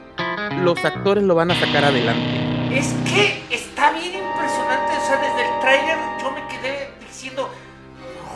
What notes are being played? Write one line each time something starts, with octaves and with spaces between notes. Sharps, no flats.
F3 E4
G#3
C#3
F#4
B1
B2 D#3
G#2 B2 D4 G#4 D5 A#5